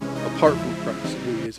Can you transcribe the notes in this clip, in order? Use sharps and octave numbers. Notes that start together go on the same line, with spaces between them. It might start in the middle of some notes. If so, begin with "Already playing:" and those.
Already playing: C3 E3 G#3 C#4
D#4 D#5
E2 C#3 F3 G#3 E4 E5
C#3 E3 G3 C4 D#4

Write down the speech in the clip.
apart from Christ and who he is